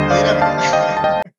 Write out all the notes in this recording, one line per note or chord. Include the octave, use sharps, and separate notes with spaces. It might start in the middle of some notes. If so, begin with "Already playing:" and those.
Already playing: D#2 D3 G3 C5 D#5
D5 F5
F5 A5
D#5 G5
A5
D#5 G5